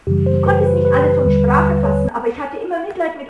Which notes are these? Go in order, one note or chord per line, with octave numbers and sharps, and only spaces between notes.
F#2 C#3 E3 G3 G4
C5
B4
B4
B4
B4
D#2 D3 G3
C#5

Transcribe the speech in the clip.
Ich konnte es nicht alles so in Sprache fassen, aber ich hatte immer Mitleid mit